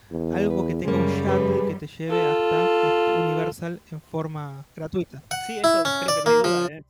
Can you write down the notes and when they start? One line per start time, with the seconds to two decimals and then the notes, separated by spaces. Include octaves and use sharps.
0.12 E2
0.50 B4
0.84 F#2 C#3 G3 G#3 A#3
1.27 G4 G#4 B4
2.10 F4 A4
5.31 F#5
5.64 E4
5.85 C#4
6.08 D5
6.26 A#3
6.44 F3